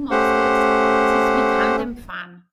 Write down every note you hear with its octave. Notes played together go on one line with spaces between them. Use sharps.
A3 C#4 G4 C5 F#5